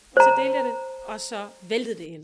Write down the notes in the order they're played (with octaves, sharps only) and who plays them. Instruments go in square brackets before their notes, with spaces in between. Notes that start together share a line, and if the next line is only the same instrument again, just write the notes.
[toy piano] C5 A#5